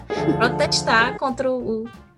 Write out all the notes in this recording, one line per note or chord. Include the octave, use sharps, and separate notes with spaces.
G#4
D2 D3 F3 A4
G#4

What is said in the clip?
protestar contra o,